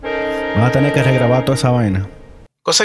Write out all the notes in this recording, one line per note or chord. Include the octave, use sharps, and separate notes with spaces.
C#4 D#4 A4 A#4 C5